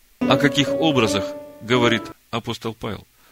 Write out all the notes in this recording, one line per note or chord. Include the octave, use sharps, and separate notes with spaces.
B3
C#4
C#4
D4
D4
E4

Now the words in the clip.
о каких образах говорит апостол Павел.